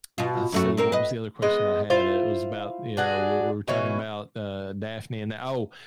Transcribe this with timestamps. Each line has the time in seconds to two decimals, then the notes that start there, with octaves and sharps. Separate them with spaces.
0.18 B2 F4
0.52 F#2 A3 F#4
0.77 A#2 C4 A#4
0.92 B4 D#5
1.42 G#3 B3 D#5
1.90 E4 F4 C5
2.97 D4 F#4 G#4
3.68 B2 E3 C#4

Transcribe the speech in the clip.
let's see what was the other question i had? It was about you know we were talking about uh daphne and the, oh